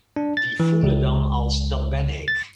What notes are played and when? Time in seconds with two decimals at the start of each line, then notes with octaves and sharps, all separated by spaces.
0.16 D4
0.37 A6
0.60 E3
0.83 C#2
2.28 A6